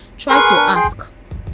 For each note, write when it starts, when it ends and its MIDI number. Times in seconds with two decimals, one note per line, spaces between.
0.30 0.55 68
0.30 0.55 70
0.30 0.69 71
0.30 0.69 80
0.30 0.55 84
0.30 0.69 85
0.56 0.73 62
0.56 0.73 70
0.75 0.87 68
0.75 0.87 79
0.75 0.87 84